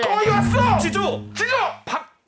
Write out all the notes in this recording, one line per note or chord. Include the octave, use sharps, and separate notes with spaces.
C#3
A#2
G#2
G#2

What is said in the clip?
거의 왔어. 지조 지조. 박